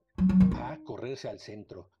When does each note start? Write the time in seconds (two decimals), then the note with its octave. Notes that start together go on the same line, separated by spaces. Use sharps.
0.18 F#3
0.29 F#3
0.40 D#3
0.51 D#4